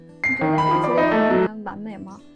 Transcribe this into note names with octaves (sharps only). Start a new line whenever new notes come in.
C7
D#3
B5
F3
D5
D#4
A3
F#3